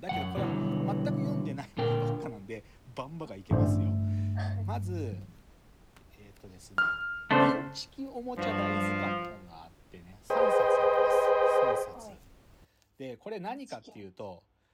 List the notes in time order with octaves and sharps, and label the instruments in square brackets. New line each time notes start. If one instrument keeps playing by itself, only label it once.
[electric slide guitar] F#2 D#3 F#5
B2 D3 E3 F#3 G3
A#2 D3 A#4 G5
[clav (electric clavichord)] A1 D3 C5 [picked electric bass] G2 A3
[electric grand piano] F6
[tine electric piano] C#3 B3 C#4 [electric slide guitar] A3 D4 C5
[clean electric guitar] G2 F#4 [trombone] F3
[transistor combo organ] G#4 B4 C5 D#5 G5